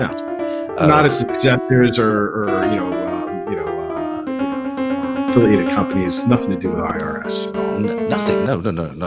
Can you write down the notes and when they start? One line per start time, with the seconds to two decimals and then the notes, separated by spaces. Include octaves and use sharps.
0.09 D4 E4
0.28 F4
0.39 D4 E4
0.69 G4 A4
0.89 F#4 G#4
1.09 F4 G4
1.29 E4 F#4
2.47 E4 F#4
2.58 F#4
2.62 D#4 F4
2.77 C#4 D#4
2.92 D4 E4
3.07 D#4 F4
3.27 F4 G4
3.47 G4 A4
3.58 G#4
3.67 F4 G4
3.90 E4
3.96 D#4 F4
4.27 C4
4.39 C#4
4.52 C4
4.64 C#4
4.77 C4
4.90 C#4
5.03 C4
5.16 C#4
5.28 C4
5.41 C#4
5.54 C4
5.66 C#4
5.79 C4
5.92 C#4
6.05 C4
6.17 C#4
6.30 A#3 C4
6.64 G#3 A#3
6.94 G#3 A#3
7.24 G3 A3
7.54 G3 A3
7.84 A#3
7.98 A3
8.12 G#3
8.26 G3 A3